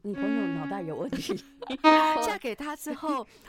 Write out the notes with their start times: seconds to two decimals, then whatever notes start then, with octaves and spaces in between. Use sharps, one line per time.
0.15 C#4
1.84 D#4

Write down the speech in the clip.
你，你朋友脑袋有问题，嫁给他之后，